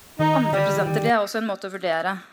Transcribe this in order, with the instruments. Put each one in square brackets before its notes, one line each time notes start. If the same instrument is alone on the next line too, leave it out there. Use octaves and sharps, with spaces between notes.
[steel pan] D#3 [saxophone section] D#4
[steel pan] D3 [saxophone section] G3
[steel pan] E3
[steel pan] D#3 [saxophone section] G3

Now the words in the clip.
andre presidenter. Det er også en måte å vurdere